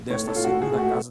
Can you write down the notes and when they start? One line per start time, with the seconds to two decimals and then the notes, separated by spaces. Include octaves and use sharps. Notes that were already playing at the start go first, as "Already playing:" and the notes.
0.10 A2 C#5
0.27 A2 A4
0.36 F4
0.44 A2 F#4
0.61 A2 G#4
0.78 A3 F#4